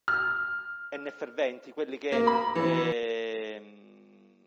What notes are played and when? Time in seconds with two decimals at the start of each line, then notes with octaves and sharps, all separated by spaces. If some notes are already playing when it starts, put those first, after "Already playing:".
0.08 F6
2.12 A#3
2.27 B5
2.55 E3